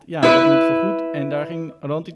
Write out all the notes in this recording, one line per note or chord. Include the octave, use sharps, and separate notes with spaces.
E4 B4